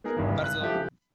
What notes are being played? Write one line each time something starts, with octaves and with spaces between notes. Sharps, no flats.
B3 D#4 G#4 A#4
G#1 G2 C#3 E3
F#6
F3 E4 G4 A4
C#3